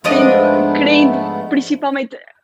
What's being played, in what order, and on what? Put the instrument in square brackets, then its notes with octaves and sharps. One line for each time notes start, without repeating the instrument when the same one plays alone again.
[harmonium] G#2 A3 B3 [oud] F3 D4 D#5